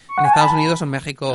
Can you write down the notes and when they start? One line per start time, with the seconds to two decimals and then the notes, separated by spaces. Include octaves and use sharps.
0.09 C#6
0.18 F#5
0.25 G#5
0.33 A5
0.41 B5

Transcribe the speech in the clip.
en Estados Unidos o en México.